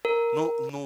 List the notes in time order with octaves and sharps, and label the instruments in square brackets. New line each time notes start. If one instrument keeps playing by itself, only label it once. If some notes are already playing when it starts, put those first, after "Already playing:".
[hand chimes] A#4